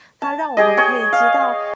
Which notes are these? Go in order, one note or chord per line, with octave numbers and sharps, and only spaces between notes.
A5
G4 G#4 D#5
G#4 C#5 G5
F5